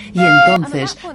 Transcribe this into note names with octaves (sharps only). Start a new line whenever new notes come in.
F5